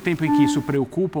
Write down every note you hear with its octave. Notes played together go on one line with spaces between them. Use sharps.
D4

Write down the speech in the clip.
tempo em que isso preocupa